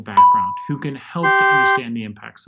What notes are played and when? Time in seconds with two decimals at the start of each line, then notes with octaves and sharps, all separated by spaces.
0.17 B5
1.23 G4 C6